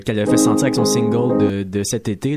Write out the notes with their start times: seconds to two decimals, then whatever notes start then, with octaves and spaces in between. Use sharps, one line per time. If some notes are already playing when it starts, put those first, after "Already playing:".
0.24 D#3 G#3 C4 D#4
0.76 D#3 G#3 C4 D#4
1.28 D#3 G#3 C4 D#4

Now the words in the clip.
qu'elle avait fait sentir avec son single de, de cet été.